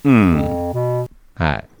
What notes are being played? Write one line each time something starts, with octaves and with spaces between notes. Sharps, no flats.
F2
B2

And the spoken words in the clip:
うん。はい。